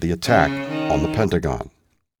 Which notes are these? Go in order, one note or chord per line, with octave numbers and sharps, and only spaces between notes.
C#3
D#3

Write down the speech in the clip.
the attack on the Pentagon.